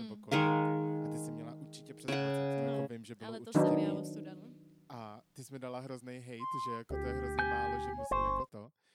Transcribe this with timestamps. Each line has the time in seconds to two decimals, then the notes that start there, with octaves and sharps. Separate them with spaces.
0.31 D#3 G#3 A#4 F5
2.08 C#3 F#5
3.55 D#3 F#3 B3 D4 D#4
6.40 C6
6.90 D2 G4
7.39 G#5 G6
7.98 C#5
8.11 G1 C5 C#6